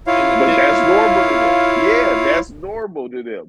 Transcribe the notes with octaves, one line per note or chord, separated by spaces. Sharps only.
E4 F4 C#5 F5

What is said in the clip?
The But that's of- normal to them. Yeah, that's normal to them.